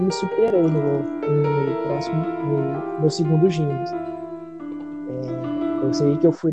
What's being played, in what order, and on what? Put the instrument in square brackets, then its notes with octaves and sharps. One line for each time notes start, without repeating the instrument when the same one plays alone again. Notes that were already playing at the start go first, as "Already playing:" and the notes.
Already playing: [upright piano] G4
A#4
A#4
E4
D4
E4
A4
A#4
E4
F4
E4
E4
E4
F4
G4
F4
F4
F4
E4
D4
E4
D4
E4
D4
E4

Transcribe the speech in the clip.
me superei no, no próximo. No meu segundo Gimes. É, eu sei que eu fui